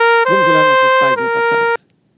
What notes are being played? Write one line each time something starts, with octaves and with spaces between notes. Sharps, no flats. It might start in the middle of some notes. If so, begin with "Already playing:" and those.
Already playing: A#4
C5
A#4